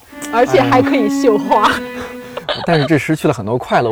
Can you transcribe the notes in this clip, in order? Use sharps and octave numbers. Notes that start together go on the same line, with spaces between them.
D4
C#4
B3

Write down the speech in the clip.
而且还可以绣花，但是这失去了很多快乐。